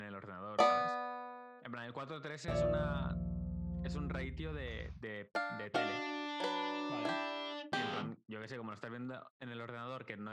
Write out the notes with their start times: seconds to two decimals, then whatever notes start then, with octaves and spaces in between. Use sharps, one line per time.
0.59 B3 D5
2.48 A#1 D#2 F3 C#5 D5 E5
5.35 D4 F5
5.74 D4 F#4 D#5 F5
6.40 F#3 B4
7.05 E4 G4
7.73 E2 G#3 G4